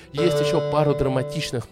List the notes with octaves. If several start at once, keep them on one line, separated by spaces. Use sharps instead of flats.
D3